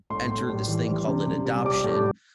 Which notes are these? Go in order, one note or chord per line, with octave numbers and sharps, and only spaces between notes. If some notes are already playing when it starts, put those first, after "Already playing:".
A2 C6
A2
G3
E3
G3
C3
C3
G3
G3 D6
A2